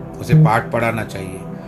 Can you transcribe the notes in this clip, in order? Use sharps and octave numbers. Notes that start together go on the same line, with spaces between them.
D#3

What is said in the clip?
उसे पाठ पढ़ाना चाहिए।